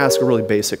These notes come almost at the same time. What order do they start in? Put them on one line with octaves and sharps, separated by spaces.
A#4 C#5 G4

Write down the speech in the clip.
ask a really basic